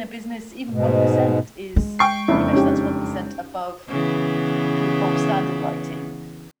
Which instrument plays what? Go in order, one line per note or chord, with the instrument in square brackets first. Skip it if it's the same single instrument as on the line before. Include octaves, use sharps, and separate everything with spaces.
[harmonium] G#2 B2
[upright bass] G#3
[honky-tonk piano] G5 C#6 C7
[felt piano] F#1 F2 D4 [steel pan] E4
[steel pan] C#4 D#4 G4
[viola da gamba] C#3 E3 B3